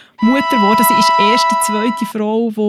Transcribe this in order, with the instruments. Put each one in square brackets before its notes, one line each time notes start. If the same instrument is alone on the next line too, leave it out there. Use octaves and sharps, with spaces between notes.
[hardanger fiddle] E5 B5